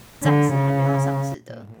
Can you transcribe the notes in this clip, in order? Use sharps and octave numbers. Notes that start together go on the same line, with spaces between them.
D3
C#3